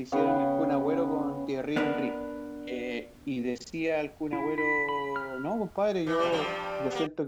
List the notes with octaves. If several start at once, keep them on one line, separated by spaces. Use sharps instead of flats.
C#3 B3 F#5 G5
B3 D4 A#4 B4
E4
B5
B5
F6
E3
B2 G3
G2 F3 G3
A#3 B3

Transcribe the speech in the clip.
hicieron el Kun Agüero con Thierry Henry. Eh, y decía el Kun Agüero, no, compadre, yo, yo siento